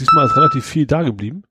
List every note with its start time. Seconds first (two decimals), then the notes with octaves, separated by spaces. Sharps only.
0.08 E6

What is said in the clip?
Diesmal ist relativ viel da geblieben.